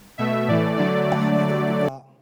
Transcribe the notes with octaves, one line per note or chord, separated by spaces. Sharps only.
B2 A3 E5
A2 E3 A3 D5
D3 F#3 A3 D5